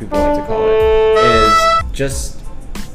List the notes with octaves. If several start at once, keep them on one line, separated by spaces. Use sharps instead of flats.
D4
A3
E5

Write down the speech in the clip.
people like to call it is just